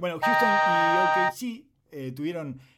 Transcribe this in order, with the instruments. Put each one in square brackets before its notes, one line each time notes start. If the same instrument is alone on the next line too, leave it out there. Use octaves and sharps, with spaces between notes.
[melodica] D#5 G5 A#5